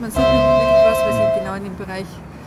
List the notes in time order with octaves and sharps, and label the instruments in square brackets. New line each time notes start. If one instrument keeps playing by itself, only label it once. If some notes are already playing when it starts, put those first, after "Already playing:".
[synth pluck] C#2 B3 [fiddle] C5 [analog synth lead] E5